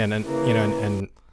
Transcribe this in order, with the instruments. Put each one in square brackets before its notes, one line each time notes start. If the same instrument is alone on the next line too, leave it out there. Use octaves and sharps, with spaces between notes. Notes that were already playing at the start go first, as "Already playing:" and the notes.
[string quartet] C#3 E3 A#3